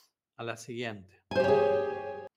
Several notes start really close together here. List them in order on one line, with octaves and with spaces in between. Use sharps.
G#5 C5 G4 C#5 G#4